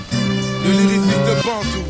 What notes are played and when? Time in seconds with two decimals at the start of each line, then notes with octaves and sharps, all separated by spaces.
0.11 G3
0.61 G3
1.07 C#3